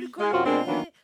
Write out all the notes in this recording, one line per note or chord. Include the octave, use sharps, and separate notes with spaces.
G#3
F#2 C3 C4 F4 F#4
B2 G#3 A#3 C4 D4
D#3 E3 F#3 A#3 B3 D4